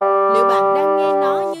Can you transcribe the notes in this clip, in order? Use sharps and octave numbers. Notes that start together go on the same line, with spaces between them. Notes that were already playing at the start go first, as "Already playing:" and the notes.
G3